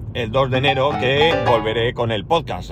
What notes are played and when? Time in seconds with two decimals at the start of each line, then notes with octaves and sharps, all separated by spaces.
0.54 C4
0.68 G5
0.90 D#3 G#3 A4 F#5
1.17 A#3 G#5
1.31 C#4 G4 B4 C5 D5
1.46 D#4 C#5 F#5 G#5 B5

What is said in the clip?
El 2 de enero que volveré con el podcast.